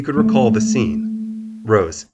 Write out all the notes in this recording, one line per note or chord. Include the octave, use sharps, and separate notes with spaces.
G#3 A3